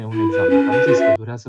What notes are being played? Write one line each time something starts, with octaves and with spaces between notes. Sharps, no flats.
E4
B4
C#4
B4
F4
E5